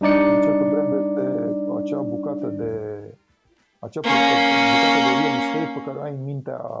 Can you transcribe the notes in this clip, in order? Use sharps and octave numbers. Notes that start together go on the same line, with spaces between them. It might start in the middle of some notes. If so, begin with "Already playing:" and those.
G3 D4 D#4 D5 C#7
A#3 C#4